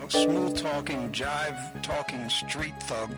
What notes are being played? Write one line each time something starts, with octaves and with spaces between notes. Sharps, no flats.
D4 A4 B4 D5 D#5 G5